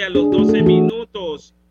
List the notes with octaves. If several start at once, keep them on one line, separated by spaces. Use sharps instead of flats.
D4 G#4
F#4
A3
A4
E3
F#4